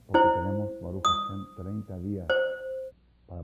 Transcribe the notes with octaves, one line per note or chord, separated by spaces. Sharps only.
E4 C5
D#6
C5